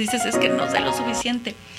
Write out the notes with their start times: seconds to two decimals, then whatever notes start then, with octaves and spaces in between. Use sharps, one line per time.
0.08 F#5
0.20 F5
0.33 B2 F#3 C#4 D#5
0.61 F5
0.77 G#5
0.87 A#5